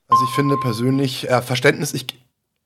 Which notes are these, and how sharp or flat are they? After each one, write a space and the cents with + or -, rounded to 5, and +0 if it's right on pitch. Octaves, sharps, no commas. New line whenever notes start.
C6 +10